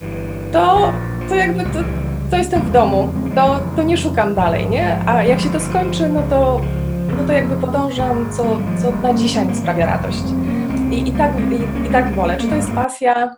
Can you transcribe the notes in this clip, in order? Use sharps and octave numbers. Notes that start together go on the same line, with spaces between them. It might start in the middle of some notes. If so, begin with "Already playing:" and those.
Already playing: G1 G2 E3
A#1 A#2
F3
C#2 C3 G3
G#3
E3 G3
F1 E2 C#3 G3 A#3
G#3 C4
G#3 C4
A#3
F3 G#3
F1 F2 C#3 E3 G3
E3
A#1 G#2 F3
F3 G#3
G1 G2 F3 G#3
F3
E3
F3
C#2 C#3
E3
F3
F1 F2 C#3
G#1 G#2
G3 A#3
G3
F3 G#3
G#1 G#2 G3 A#3
A#3 C#4
G#3 C4
G3 A#3
E3 G3
G1 F2 C3 F3
F3
G3 A#3
G#3 C4
A#3 C#4
C#2 C3 G#3 C4
G3 A#3
G#3 C4
C#2 C#3 G3 A#3
A#3 C#4
G#3 C4
G#3
A#3
G#3
A#3
G#3
A#3
G#3
G#1 G2 A#3
G#3
A#3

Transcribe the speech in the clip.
to, to jakby to, to jestem w domu, to, to nie szukam dalej, nie? A jak się to skończy, no to no to jakby podążam, co, co na dzisiaj mi sprawia radość. I, i, tak, i, i tak wolę. Czy to jest pasja?